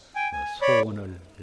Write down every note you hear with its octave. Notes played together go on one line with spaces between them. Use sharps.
G5 G#5
G#5
C#5 D5 B5